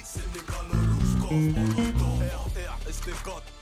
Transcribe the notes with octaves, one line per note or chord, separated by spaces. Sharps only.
A1
B1
D#3
A2
A#3
B1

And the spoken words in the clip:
Sénégal, Rouskov, Molotov. R, R, ST4,